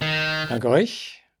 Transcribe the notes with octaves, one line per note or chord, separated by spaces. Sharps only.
D#3